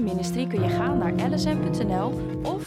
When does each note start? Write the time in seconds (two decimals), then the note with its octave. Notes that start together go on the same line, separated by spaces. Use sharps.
0.01 F3
0.57 A2 C3 F#3 D#4 F4 F#4
1.53 D#3 A3 B3 D#7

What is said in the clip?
ministry kun je gaan naar lsm.nl of